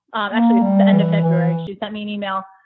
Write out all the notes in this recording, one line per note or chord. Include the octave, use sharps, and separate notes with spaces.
A#3
G3
E3
E3